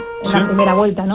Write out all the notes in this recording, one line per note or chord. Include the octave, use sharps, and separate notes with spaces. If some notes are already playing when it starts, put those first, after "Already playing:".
Already playing: A#4
F3 G#3
C5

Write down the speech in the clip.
en Sí. la primera vuelta, ¿no?